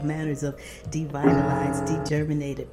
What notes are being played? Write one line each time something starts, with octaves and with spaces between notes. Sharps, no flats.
F1 C#3